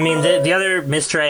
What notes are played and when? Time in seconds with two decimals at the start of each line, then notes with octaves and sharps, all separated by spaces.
0.02 B5
0.09 B4
0.16 E5
0.24 C#5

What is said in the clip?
mean, the the other mystery